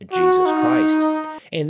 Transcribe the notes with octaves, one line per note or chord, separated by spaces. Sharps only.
F#4
D#4